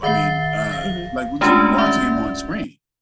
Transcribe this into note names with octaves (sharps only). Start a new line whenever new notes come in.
D#3 E5 A6 C7 G7
F5
G#3 A3 C#4 D4 F4 G4
C#4 D5 E5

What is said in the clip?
I mean, uh, mm-hmm. like watching him on screen.